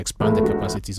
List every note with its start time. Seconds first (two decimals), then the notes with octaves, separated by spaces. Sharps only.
0.20 C#2 A3
0.43 F#4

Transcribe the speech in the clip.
expand the capacities